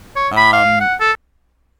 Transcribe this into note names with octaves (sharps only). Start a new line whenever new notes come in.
C#5
B5
F5
F#5
A4